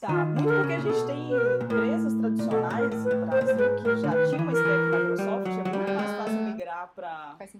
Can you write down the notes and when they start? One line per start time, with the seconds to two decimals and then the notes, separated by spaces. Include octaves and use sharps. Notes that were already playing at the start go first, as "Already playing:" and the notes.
0.09 D#3 F4
0.36 D3
0.45 A4
0.50 A#4
0.64 C#3
0.78 A#2
0.85 G#4
0.90 B2 A4
1.30 B4
1.38 A#4
1.46 B4
1.61 A#2
1.70 A2 A#4
2.39 A#2
2.51 B2 A4
2.70 A2
2.78 A#4
2.92 A2
3.05 B4
3.11 A2
3.32 A2 C5
3.41 A#2
3.46 C5
3.49 A2
3.58 G#2 B4
3.85 A2 A#4
4.04 D3
4.11 D#3 B4
4.32 D#3
4.39 E3
4.52 A#4
4.65 E3
4.93 F3
5.19 G3
5.45 F#3
5.65 F#3
5.73 G3
5.87 G3
5.99 G#3
6.27 A3